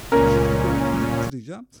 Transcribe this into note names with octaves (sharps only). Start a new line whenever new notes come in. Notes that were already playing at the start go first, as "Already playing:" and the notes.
C#2 A#2 C#4 A#4